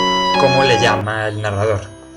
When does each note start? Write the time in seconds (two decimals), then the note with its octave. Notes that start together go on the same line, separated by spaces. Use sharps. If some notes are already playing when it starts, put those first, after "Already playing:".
Already playing: F#2 F#3 C#4 B5
0.34 F#2 F#3 C#4 G#5
0.79 F#3 C#4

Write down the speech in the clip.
cómo le llama el narrador.